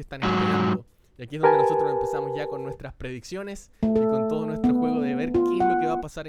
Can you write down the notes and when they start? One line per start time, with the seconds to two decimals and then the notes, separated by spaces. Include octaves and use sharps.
0.23 G#2 F#3
1.43 G4 A#4 B4 G#5 A5
3.83 A3
3.96 A4
4.64 B3
5.34 F4
5.60 F#5